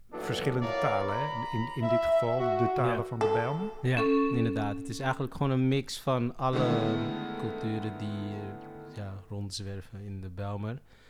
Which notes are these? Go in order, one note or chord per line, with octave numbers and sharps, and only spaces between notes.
A#2 E3 F#3 B3 D4 A4
B3 E4 A#4 C#5 D5 F5
A#5 B5
E5
F#4
A4
C#4 A4 C#6
D3 D#3 G#3 A3 B3 E4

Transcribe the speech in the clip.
verschillende talen. Hè? In, in dit geval de talen Ja. van de Bijlmer. Ja, inderdaad. Het is eigenlijk gewoon een mix van alle culturen die eh, ja, rondzwerven in de Bijlmer.